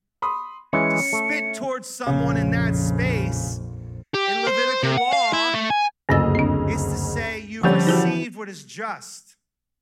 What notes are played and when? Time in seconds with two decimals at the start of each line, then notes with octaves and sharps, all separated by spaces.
0.22 B5 C6 D#6
0.73 E3 G#3 C#4 C#7
1.13 A3
2.07 A#1 F2 C#3
4.14 G4
4.47 C5
4.83 C3
4.98 F#5
5.13 F5
5.33 E4
5.54 A3
5.70 G#5
6.09 F#1 D2 G2 C#3 A#3 D#5 E6 A6
6.35 C4 D4
7.63 D3 F3 G3 C#4 C#6 E6 G6
7.87 E3 F#4 G#4 C5